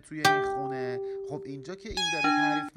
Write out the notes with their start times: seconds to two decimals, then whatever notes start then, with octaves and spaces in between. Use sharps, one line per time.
0.25 G4
1.97 G#5
2.24 D4